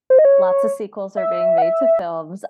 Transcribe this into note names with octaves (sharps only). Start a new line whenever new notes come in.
C5
D#5
C#5
E5
F#5
E5